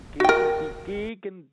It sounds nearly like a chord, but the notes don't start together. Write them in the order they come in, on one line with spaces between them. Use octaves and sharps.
F#4 G5 A#4